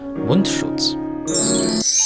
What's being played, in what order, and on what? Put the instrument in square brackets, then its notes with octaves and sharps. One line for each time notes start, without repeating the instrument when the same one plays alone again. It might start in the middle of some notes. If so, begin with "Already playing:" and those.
Already playing: [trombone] C#4
[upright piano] D#3 F#3
C#3 F3
[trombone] D#4
[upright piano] D#3
[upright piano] C#3 F3 [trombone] C#4
[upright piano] A3
D#3 F#3
F3 A3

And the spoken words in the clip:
m u n d s c h u t z